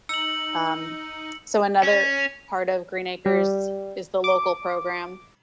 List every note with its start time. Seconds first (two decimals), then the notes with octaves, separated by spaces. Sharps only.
0.09 D#4 E6 C#7 F#7
1.83 C#4
3.26 G3
4.24 D6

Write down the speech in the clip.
Um, so another part of Green Acres is the local program